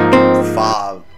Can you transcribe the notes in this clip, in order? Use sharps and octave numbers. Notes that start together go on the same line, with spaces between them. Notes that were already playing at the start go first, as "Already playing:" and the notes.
Already playing: G#2 F3 A#3 D#4
C4